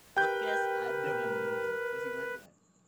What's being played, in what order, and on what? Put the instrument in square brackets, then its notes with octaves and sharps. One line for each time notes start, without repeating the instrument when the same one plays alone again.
[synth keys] G4 [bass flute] A#4 [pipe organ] B4 [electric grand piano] G5 G6